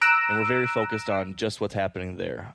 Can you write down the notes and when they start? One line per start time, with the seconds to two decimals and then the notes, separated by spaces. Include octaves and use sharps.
0.01 A#5 E6 F#6 A#6 D7 E7